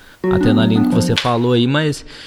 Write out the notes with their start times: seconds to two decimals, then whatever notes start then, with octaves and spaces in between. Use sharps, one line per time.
0.24 F#3 F#4
0.41 B3 D4
0.58 F#3
0.76 B3 D4
0.92 F3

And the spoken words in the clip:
Até na linha que você falou aí, mas